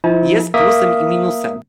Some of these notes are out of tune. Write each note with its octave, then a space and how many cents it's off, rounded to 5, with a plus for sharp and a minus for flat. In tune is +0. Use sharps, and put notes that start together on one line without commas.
F3 -25 E4 -45 A5 -35
A#3 +0 E5 +0 D#6 +0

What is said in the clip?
jest plusem i minusem.